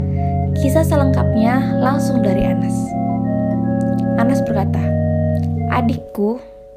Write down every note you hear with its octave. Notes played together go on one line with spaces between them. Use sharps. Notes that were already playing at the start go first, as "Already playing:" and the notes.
Already playing: F2 C#3 F#3
F5
D#5
D#5
A#2 F#3 A3 C4
C#5
A#2 F#3 A3 C4 F5
D#5
C#5
C#5
F#2 D#3 A#3
D#5
F5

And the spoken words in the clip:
kisah selengkapnya langsung dari Anas. Anas berkata, adikku